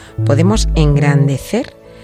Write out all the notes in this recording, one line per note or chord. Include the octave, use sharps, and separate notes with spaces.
A2
G#1
D#3